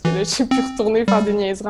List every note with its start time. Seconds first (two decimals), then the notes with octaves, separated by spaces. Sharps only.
0.05 E3
0.51 C4
1.08 G3